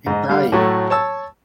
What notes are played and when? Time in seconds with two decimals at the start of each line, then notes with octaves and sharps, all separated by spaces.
0.06 G#2 D#5
0.29 G3 F5
0.52 A2 F#3 A3
0.90 C#5 A5 E6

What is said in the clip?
Hentai.